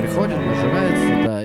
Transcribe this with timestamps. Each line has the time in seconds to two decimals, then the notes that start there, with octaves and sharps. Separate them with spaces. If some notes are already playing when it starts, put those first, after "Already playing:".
Already playing: A2 E3 G#3 C4
0.32 F#2 C#3 F#3 A3
0.85 E3 G#3 B3 D4 F#4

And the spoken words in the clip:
приходит, да. нажирается, да,